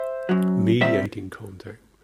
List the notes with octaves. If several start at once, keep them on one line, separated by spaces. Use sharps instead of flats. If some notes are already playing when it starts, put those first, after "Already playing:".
Already playing: C5 E5
F#2 F#3
C3 D#3 G3 C5 E5